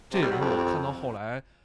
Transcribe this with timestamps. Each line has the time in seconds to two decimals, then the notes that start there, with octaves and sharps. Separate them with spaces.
0.13 C3
0.22 G3
0.31 F#3
0.40 F2